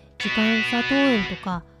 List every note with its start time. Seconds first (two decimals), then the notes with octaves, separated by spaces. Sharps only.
0.21 B3 F#4